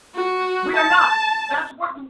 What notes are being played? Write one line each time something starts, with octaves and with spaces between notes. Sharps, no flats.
F#4
A5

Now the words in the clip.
We are not. That's what